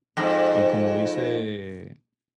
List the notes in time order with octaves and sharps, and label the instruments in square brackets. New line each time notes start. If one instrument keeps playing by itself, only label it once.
[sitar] F2 G#2